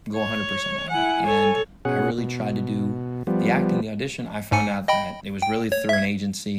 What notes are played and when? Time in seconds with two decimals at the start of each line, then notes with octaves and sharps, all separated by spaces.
0.16 C#5
0.90 E4 F#5 G#5
1.25 A4 C#5
1.85 B2 C#4 G#4 F#5
2.18 B2
3.27 F3 G3 B3
4.52 G#2 G#5 C#7
4.88 D#5 G5 B5
5.42 G5
5.72 C#5
5.89 E5 G#6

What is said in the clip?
Go 100% at it. And I really tried to do the acting, the audition. I found out that it was really through an agency,